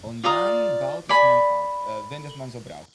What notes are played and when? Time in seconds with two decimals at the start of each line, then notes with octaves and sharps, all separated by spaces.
0.24 F4 D5 A#5 D#6
1.09 D5 G#5 B5